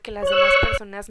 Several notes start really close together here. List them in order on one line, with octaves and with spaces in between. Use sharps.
C#5 F#6 E6 C#6